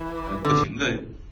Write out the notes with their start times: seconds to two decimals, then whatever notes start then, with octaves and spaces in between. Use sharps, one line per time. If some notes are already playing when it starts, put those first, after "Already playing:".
Already playing: E3
0.45 D3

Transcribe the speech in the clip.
呃不停的。